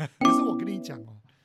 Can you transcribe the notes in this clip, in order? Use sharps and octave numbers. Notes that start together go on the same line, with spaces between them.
B3 C#4 E4 G5 D6